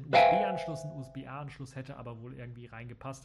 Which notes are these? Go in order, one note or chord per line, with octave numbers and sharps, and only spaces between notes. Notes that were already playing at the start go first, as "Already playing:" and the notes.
B4 C5 E5 F5 G5 G#5